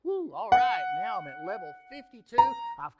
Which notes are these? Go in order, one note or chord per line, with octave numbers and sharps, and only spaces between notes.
F#5
A#5